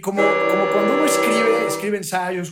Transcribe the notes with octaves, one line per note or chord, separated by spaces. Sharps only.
E3 G3 C#4 D4 E4 A#4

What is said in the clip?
como, como cuando uno escribe, escribe ensayos,